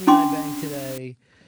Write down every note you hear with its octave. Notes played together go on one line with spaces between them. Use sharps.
C#4 D4 C6 D6